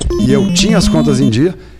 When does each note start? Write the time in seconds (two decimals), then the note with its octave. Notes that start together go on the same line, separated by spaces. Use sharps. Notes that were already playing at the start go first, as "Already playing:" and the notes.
0.10 F4
0.19 G#3
0.30 G#3
0.39 G3
0.49 F3
0.59 G3
0.69 F3
0.83 G#3
0.96 A#3
1.08 G#3
1.21 G#3